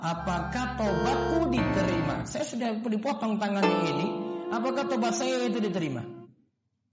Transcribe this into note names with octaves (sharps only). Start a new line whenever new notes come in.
C#2 G5
A3 F4 A#4 G6
A#1 F2 C4 D#4 C#5 A5 D7
E3 D4 F4 A4